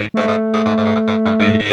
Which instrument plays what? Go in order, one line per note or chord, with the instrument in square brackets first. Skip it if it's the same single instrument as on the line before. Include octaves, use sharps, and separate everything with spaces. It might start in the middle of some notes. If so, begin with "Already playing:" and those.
[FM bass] A3